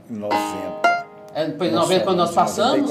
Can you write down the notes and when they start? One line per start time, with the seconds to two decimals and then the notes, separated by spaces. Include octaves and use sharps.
0.31 D#3 G#3 D#4
0.84 F5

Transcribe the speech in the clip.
90. É, depois, Nós 90, quando nós passamos.